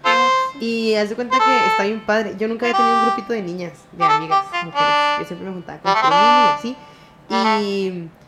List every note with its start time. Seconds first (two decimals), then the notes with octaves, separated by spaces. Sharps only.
0.05 F4 A4 C5
1.32 C5
1.39 A4
2.63 F4
2.73 G4
4.01 G4
4.09 A4
4.31 G4
4.53 F4
4.75 D4
5.86 G3
5.95 A3
6.02 C4
6.10 D4
7.32 G3
7.44 A3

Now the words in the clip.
Ah, sí. Y haz de cuenta que está bien padre. Yo nunca había tenido un grupito de niñas, de amigas, mujeres. Yo siempre me juntaba con puro niño y así. Y